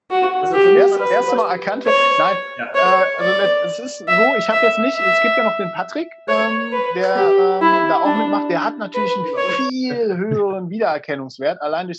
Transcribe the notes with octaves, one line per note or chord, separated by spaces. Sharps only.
F#4
G4
B4
C#5
C#5
D5
E5
E5
E5
C#5
B4
G4
E4
D4
B4
C#5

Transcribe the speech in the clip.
Also für mich Erst, war das erste Mal erkannt werden. Nein, ja. äh, also es ist so, ich habe jetzt nicht, es gibt ja noch den Patrick, ähm, der ähm, da auch mitmacht, der hat natürlich einen viel höheren Wiedererkennungswert, allein durch